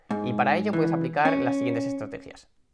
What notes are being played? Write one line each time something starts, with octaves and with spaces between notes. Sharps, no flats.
G#2
E3
C#4